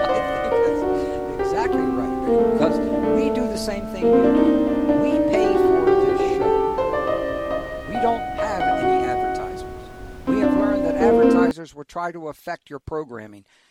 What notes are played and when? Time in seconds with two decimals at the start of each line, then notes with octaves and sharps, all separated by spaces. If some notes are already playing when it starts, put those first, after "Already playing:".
Already playing: D5 D#5 F#5
0.09 C5
0.52 A#4
0.67 D4
0.82 F#4
1.39 G4
1.61 F#4
1.73 C4
2.27 A#3
2.38 A3
2.60 D4
2.70 D4
2.93 D4
3.03 A3
4.02 A#3
4.13 C4
4.24 D4
4.35 D#4
4.45 D#4
4.67 D4
4.89 D4
5.11 D#4
5.33 F#4
5.44 G4
5.55 F#4
5.65 F#4
5.76 F#4
5.87 G4
5.98 F#4
6.09 G4
6.19 G4
6.41 A4
6.78 C5
6.93 D5
7.07 D#5
7.51 D#5
7.95 F#5
8.38 D#5
8.49 D#5
8.60 F#5
8.71 D#5
8.82 F#4
10.27 C4
10.42 D4
11.00 A#3
11.11 A#3
11.22 C4
11.29 A#3
11.33 C4